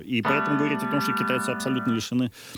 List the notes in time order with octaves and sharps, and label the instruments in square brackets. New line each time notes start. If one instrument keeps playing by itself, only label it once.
[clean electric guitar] G3 A3 B3